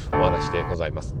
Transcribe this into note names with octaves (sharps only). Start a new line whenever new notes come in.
D2 A4